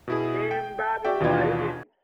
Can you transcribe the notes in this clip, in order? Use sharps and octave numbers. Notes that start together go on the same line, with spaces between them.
B2 E4 G#4
G5
F#4 D5 E5 G5
D#2 B2 E3 D4 F4 G#6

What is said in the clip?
من باب واحد.